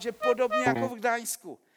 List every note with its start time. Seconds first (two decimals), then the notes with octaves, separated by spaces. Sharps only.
0.22 D#5
0.51 D#5
0.66 C3
0.76 A#2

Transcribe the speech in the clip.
že podobně jako v Gdaňsku,